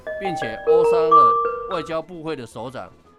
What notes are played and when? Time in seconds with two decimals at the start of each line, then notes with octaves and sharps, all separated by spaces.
0.07 D#5
0.25 G5
0.42 D5
0.67 A#4
0.84 A#5
1.11 D6
1.45 B4
1.71 E6